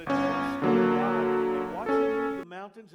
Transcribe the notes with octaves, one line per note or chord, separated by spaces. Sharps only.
G1 C#4
D3 F#3 A#3
C#4 A4